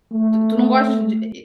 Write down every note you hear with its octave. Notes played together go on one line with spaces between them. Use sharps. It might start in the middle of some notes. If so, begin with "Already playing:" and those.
A3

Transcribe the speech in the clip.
Tu tu não gosta de.